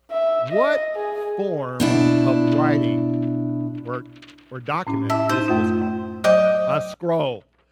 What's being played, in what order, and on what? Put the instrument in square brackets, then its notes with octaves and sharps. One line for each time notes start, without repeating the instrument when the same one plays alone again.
[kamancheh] E5
D#5
G#4
[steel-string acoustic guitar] B2 D4 E4
[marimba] A2 C#4 E4
[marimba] E4 A5 [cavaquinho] E5
[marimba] D#4 E4 [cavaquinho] C5
[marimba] F#2 A3 F4
[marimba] F#3 C5 D5 [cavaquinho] D#5 G5 D6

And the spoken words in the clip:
What form of writing or, or document is this called? A scroll.